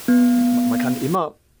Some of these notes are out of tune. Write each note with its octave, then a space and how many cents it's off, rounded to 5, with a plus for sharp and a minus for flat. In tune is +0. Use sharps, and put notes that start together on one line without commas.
B3 -10